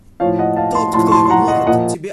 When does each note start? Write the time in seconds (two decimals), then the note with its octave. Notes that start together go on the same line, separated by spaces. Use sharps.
0.20 F3 C#5 F5
0.24 A2
0.39 D#5 F#5
0.56 F5 A5
0.75 A5 C6
0.93 A2 A5 C6
0.97 F3
1.07 C#6
1.12 A5 C6
1.26 C6
1.30 F#5 A#5
1.48 D#5 F#5
1.67 A#2 F3 D#5 F#5